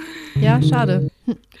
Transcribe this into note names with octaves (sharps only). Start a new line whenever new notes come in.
C#3
D#3
C#3
D#3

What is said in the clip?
Ja, schade.